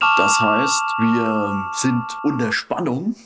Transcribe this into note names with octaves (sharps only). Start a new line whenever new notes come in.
A5 C#6 D6 F6 E7 F7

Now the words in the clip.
Das heißt, wir sind unter Spannung.